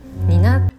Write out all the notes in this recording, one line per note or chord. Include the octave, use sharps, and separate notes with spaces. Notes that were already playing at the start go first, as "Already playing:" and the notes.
F#2